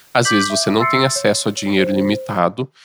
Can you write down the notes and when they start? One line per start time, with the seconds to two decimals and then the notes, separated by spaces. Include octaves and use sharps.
0.25 D6 G6 B6 F#7
0.50 E5
0.79 C6 E6 A6 C7 C#7
1.01 A6
1.16 C#5
1.78 C5